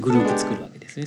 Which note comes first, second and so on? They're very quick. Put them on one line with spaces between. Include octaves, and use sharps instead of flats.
A4 B3 D4 G#3 G4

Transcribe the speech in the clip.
グループ作るわけですね。